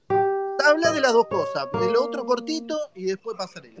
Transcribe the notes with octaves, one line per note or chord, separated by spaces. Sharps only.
G4
D#5
C#5
A#3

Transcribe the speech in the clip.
Habla de las dos cosas, de lo otro cortito y después pasarela.